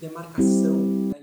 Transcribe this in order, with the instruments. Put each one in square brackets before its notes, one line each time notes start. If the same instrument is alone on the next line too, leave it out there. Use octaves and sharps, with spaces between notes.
[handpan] G3 C4 E4 G4